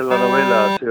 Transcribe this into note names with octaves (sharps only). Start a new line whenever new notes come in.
G3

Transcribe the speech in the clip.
en la novela se